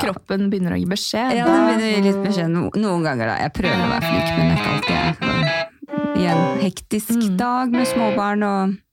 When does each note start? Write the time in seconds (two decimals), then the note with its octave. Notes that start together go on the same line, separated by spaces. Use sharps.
1.45 E4
1.88 G3
3.65 A#3
4.02 E3
4.56 G#3 D#4
4.83 F4 B4
5.23 C4
5.43 E5 G#5
5.89 D4
6.28 C3 B4 C#5 G5
7.74 E4 C5